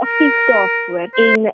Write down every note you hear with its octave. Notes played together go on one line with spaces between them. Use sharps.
A#4
C5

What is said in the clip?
aktief daarvoor en